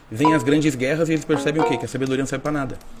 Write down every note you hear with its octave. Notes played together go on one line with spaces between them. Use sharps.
A3 B5
G#3 C#4
B3 F4 A#4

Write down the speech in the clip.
Vem as grandes guerras e eles percebem o quê? Que a sabedoria não serve para nada